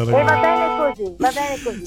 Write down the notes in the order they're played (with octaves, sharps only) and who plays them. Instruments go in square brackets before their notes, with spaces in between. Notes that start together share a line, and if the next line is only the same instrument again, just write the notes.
[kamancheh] B3 A4